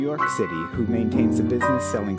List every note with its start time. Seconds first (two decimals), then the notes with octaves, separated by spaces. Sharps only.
0.18 C6 C#6 E6 F#6 B6
0.87 B2
1.12 D#2 A#2 D#4
1.61 D5 B5 C6 D#6 G6 A#6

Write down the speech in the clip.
York City who maintains a business selling